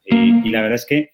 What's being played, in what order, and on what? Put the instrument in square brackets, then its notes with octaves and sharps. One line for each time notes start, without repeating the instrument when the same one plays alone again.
[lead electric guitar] A#3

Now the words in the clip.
y la verdad es que